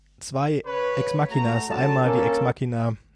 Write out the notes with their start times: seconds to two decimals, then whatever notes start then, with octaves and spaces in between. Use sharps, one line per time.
0.66 C#3 B4 C#5
1.30 A3 F#4 A#5
1.70 D3 F#3 A5
2.05 A#3 C#4 A4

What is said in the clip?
zwei Ex-Machinas. Einmal die Ex-Machina